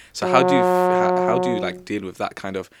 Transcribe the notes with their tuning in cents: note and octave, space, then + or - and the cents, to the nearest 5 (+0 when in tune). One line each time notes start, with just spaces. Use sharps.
F#3 -30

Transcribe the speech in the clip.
So how do you f- how, how do you like deal with that kind of